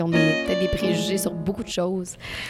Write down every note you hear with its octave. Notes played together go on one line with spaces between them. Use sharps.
A#3 C#4 F4 A#4 C#5 D#5
D5
A2 F3 G#3 D5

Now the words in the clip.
ont peut-être des préjugés sur beaucoup de choses.